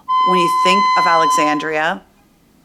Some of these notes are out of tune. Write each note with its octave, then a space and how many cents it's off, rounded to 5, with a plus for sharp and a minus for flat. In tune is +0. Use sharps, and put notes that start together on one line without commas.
C6 -45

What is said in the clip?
when you think of Alexandria,